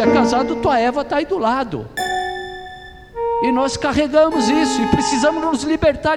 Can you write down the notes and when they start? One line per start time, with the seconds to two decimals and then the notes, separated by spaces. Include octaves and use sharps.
0.04 A#3 D4
1.97 F#4 F#5 G5 A6
3.14 A#4
4.32 C4 G#4 A4 A5
4.98 A#5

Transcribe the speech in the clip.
é casado, tua Eva está aí do lado. E nós carregamos isso e precisamos nos libertar